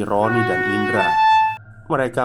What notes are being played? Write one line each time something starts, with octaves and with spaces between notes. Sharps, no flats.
F#4
A5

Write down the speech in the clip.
Roni dan Indra, mereka